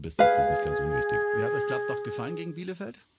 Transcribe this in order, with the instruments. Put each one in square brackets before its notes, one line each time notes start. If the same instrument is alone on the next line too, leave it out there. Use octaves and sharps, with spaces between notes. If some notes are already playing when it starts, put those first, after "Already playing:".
[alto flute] G#4 [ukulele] B4 F5